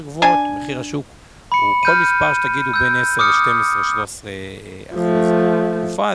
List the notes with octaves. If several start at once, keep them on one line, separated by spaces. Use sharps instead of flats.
D4 G#5
B5 C#7
F6 G6 D#7
D#7
E6 G6
D6 D#6 F6 C#7
F3 A3